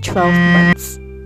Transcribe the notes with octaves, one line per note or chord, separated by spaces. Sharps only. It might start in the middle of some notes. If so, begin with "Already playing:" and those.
F3